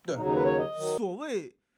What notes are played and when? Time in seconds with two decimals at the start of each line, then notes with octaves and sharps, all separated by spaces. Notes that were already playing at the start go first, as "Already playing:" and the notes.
0.15 D#2 C#3 F#3 D#4
0.25 D#4
0.35 B4
0.44 C#5
0.58 D#5
0.75 D#3 F#3